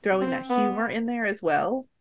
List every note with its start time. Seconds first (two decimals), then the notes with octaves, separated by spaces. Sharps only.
0.22 C4
0.50 B3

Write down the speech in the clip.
throwing that humor in there as well.